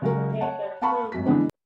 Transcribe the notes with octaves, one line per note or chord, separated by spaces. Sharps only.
C#3 F#3 G#3 F#4 A#4
C#5 F#5 A5
F5 F#5 A5 B5 C#6
G#1 F#2 B6
D3 E3 G#3 B3 D4